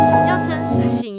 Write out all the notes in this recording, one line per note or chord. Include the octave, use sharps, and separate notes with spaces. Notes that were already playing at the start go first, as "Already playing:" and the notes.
Already playing: G#2 D#3 G#3 B3 E5 G#5
G#5
B2 A#3 C#4